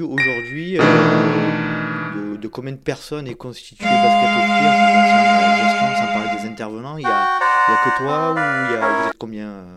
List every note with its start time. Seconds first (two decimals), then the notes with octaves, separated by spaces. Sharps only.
0.18 A#6 D7
0.79 B2 D#3 E3 A3 D4
3.81 G#3 F5
7.04 F#4 G5
7.41 C5 D5 F#5 A#5
8.08 C4
8.36 B4 D5 F5
8.81 C#4 E4 A#4 C#5